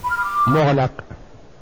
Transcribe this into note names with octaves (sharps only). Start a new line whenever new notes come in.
B5
F6
D#6
D6